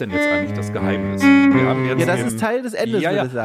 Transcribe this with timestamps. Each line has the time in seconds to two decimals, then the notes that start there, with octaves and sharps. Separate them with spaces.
0.11 D4
0.46 G#2
0.78 G2
1.21 C#4
1.54 C3
1.95 B2